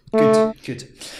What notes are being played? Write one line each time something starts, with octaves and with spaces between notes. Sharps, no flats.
A3